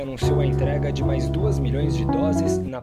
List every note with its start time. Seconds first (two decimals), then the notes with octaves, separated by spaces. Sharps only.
0.22 C#2 F#4
0.62 C#2
1.02 C#2 E4
1.42 C#2
1.81 E3
2.09 C#4
2.22 F#2
2.35 E4
2.45 F#4